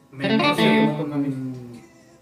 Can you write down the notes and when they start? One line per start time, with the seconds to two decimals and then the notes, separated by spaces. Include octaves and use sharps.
0.24 G3
0.30 A3
0.39 F4
0.44 D4
0.58 A3